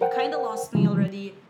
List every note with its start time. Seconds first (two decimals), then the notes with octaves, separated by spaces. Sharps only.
0.01 A#4 C5 F#5 G5
0.75 C#3 E3 F3 G3 G#3